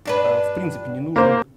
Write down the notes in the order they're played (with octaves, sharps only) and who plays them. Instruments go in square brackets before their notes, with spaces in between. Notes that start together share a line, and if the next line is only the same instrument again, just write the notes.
[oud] G2 D4 B4
[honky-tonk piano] A#3 C5